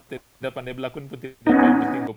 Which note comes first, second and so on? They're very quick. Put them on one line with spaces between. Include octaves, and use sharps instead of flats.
D#4 B3 C#4